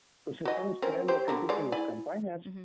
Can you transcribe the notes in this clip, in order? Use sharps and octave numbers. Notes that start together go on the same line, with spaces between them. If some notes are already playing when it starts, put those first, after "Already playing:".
F#4 D#5 G#5
C4 C#4 A#4
F#3 G4 C5
D3 G3 A#4
G#3 D5
E4 D5 G#5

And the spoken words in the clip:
pues están esperando que empiecen las campañas.